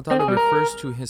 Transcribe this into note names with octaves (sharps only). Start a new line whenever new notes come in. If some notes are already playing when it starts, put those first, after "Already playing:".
C4
G#4
G3
A#4